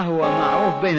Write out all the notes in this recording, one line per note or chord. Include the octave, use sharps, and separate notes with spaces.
G#3 C4 C#5